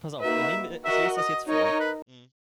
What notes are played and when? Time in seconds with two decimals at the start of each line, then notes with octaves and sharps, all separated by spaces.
0.21 A#3 D#4 F#4 B4 E5
0.84 F#4 A#4 D#5 E5 F#5
1.17 D#5
1.48 D#4 A#4 C#5 D#5
1.64 C#5
1.79 B4